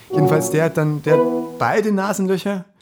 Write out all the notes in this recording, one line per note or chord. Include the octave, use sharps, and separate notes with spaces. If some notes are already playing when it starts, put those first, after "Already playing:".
A#2 F#3 C#4 F#4
E3 B3 B4